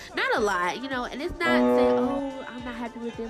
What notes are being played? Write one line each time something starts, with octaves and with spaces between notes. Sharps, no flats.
B2 B3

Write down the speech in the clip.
Not a lot, you know, and it's not saying, oh, I'm not happy with it,